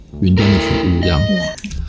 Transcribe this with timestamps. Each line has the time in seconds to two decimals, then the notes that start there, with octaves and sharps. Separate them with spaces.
0.13 D2
0.38 A3 E4 A#4
1.03 D#5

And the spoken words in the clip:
云端的服务这样。对啊，